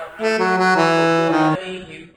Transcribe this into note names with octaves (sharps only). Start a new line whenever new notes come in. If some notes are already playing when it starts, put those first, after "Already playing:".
A3
F#3
F#3
E3
D#3